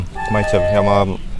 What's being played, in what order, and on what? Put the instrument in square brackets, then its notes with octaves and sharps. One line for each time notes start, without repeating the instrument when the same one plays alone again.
[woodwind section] G4 G#5 A5
[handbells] D#5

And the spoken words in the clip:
maitsev ja ma